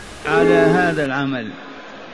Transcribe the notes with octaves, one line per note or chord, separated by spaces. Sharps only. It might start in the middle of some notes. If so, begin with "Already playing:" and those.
A4
G#4
C4
D#4
G4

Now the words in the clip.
على هذا العمل.